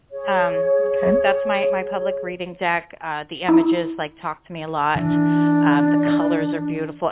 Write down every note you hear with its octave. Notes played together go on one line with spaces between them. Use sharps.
G#4 C#5
E4
E3 D4